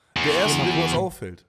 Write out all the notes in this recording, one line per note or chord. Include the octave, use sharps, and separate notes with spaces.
E2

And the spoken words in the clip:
Der ich erste, dem das auffällt.